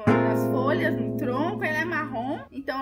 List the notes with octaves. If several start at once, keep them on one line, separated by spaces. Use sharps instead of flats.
A#2 G#3 A3 C4 F4 A#4